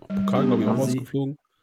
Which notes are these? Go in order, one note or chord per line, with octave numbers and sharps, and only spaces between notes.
G3
B3 D4 G4
A3